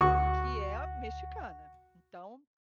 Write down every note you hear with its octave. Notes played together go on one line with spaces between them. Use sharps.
D2 F#4 C#6